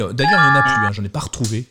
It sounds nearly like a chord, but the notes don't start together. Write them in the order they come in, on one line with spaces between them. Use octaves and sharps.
G#6 G#5 A6 F6 D6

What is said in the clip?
Euh, d'ailleurs, il n'y en a plus, mm. hein, j'en ai pas retrouvé.